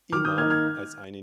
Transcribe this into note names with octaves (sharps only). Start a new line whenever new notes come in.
D#3 D6 F6
D#6 G6
A#3 D#4 F6 G#6
F6 G#6